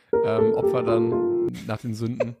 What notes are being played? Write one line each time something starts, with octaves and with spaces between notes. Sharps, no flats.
A#4
A4
G4
F4
F4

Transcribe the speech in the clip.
ähm, Opfer dann nach den Sünden.